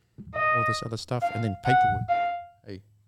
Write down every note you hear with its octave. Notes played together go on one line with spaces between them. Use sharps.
D#5
F5
F#5
F5